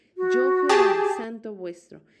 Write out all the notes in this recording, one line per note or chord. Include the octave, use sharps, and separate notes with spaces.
F#4
G4 G#4 A5